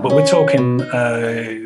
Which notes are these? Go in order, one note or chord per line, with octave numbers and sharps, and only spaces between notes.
C#4
B2
D#4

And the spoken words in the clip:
But we're talking uh,